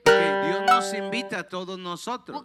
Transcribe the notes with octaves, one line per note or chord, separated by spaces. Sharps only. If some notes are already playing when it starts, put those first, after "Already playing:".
G3 A#4 F#6
F#5 E6